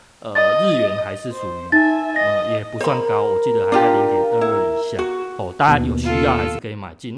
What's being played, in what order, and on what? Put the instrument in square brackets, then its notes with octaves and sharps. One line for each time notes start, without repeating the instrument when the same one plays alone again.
[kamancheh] D#5 [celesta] A6
[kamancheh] C5
[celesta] D#4 A6 [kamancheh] E5 G#5
[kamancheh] D#5 [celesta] A#6
[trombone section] A#4 [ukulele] C5 B5
[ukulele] D4 F4 G4
E4
F#4
[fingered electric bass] D#2 B2
[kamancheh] F4 A4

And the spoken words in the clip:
呃，日元还是属于呃也不算高，我记得还在零点二二以下哦。大家有需要还是可以买进。